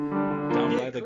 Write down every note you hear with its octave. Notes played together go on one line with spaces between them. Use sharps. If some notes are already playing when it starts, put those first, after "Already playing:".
Already playing: D3
G3 D4
D3
F3 A#3 D4